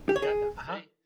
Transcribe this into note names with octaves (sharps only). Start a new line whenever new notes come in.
G4
C#5
G#4